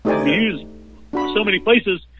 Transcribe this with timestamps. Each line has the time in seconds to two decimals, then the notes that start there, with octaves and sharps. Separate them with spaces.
0.05 A3 D#4 G4 C5 D5 G#5
1.13 D4 F#4 B5